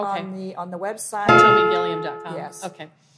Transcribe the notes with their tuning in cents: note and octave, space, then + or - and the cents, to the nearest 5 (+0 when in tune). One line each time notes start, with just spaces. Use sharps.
F4 +0 A4 -45 F5 +0